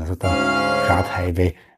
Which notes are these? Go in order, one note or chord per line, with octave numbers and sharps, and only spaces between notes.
D2 G#2 C#4 F5 F6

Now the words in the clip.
Also der Radhighway